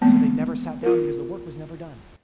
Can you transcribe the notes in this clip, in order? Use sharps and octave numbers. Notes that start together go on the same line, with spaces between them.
E3 G#3 A3 B3 C4
F4 A#4